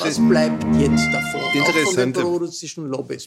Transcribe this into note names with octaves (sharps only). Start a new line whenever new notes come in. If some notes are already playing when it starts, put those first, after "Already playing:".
D#2
D#2
F5
C6